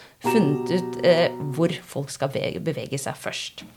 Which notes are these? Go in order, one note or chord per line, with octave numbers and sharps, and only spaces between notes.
B2 G4 A#5 E7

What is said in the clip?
funnet ut eh, hvor folk skal bevege seg først.